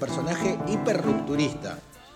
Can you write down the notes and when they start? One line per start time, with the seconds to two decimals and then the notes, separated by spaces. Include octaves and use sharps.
0.09 C3 E3
0.40 A3 C4 E4
0.60 D3
0.72 C3 E3
1.04 A3 C4 E4
1.35 D3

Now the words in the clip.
personaje hiper rupturista.